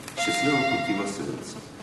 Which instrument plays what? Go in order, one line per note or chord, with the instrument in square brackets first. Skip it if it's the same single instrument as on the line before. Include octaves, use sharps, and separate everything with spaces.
[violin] F5 A#5